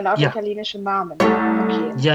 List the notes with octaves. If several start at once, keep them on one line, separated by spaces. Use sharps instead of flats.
C2 A3 G4 A4 C#5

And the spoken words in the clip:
lauter ja. italienische Namen. Okay. Ja,